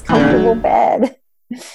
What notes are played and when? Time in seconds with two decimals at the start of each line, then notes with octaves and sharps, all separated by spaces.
0.09 E3
0.15 D3
0.20 C#3
0.25 D3
0.30 F#3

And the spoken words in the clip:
comfortable bed.